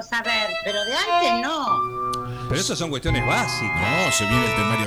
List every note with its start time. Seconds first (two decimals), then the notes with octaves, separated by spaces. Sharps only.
0.24 E5
0.68 G6
1.06 F4
1.67 B2 D6
3.07 D#2 B2 G#5 C6
3.79 E5 A#5
4.31 B2 A4 B4 D6